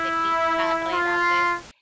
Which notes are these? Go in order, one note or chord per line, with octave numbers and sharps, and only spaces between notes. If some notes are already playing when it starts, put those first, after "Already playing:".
Already playing: E4
F4